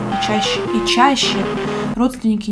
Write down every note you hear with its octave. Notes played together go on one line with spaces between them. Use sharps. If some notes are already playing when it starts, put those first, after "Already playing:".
Already playing: B2 G#3 D4 F4
G5
G5
B4
G4
F4
D3 G#3 B3 G4
G4
G#4
G4
G#4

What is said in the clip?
и чаще, и чаще родственники